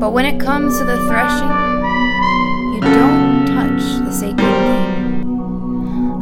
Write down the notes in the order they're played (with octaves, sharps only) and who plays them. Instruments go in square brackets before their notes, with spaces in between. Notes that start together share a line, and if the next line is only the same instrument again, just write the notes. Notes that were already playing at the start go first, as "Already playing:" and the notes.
[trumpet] D5
D4
D5
B5
C6
[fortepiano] C#3 F#4 A4
G3 A#4 C5